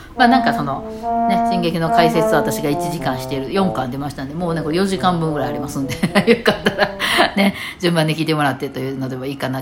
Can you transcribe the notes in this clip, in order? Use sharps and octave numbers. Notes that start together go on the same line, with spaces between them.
A#3
A3
A#3
A#3
A3
F3
C3
A2
G2
C3
D3
E3
F3
G3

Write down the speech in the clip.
まあなんかその、ね、進撃の解説は私が1時間している、4巻出ましたんで、もうね、これ4時間分ぐらいありますんで よかったらね、順番に聞いてもらってというのでもいいかな。